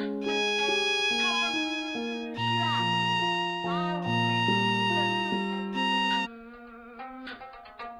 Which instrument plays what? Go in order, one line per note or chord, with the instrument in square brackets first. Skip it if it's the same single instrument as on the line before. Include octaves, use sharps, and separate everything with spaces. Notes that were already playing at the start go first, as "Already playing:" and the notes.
Already playing: [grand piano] G#3 C#4
[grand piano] G#4 [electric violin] G#5
[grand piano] G4
A#3
D#4
A#3
[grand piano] A#2 [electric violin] A#5
[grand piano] F3
F4
F3
[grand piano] A#2 [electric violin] A#5
[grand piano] G3
F4
G3
[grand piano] C4 [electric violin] A#5